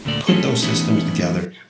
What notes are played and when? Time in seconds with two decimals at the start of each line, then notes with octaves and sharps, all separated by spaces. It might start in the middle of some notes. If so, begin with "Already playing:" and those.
0.05 D2 A#2 A3 D5
0.27 G3 A3 C4 C#4 G#4 A4
0.62 E3 A3 B3 C#4 D#4 E4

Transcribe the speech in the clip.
put those systems together